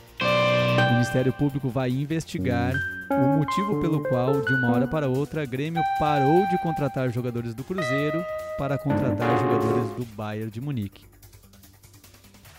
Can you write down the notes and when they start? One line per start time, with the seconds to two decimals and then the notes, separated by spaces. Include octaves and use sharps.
0.21 B1 C5 D5
0.78 G5
2.38 F#2
2.74 G6
3.11 C#4
3.48 C6
3.72 D3
4.05 C5
4.28 A4
4.47 F#6
4.69 B3
5.77 G5
7.78 D#5 B6
8.90 G1 G#2 D4
9.21 D3 C#4 F4 F#4 G#4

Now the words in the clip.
O Ministério Público vai investigar o motivo pelo qual, de uma hora para outra, Grêmio parou de contratar jogadores do Cruzeiro para contratar jogadores do Bayern de Munique.